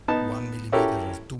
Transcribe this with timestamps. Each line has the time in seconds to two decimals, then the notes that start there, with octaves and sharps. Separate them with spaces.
0.08 B3 D#4 A5
0.72 C#4 E4 F#4 G4 A4 A#4